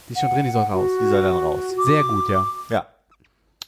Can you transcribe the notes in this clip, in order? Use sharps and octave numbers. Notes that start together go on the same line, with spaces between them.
F#5
F#4
D6